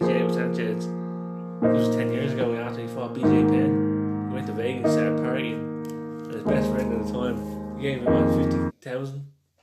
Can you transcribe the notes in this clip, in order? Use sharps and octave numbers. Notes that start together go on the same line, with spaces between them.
F3 A#3 G#4 C5
A#2 A#3 D#4 C5
G#2 D#3 A#3
D#3 A#3 D#4
D#2 D#3 G#3 D#4 C5
F2 D#3 A#3 G#4 D#5